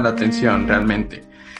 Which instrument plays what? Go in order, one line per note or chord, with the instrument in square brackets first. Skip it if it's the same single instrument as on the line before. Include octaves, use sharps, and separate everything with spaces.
[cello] A#3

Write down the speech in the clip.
la atención realmente.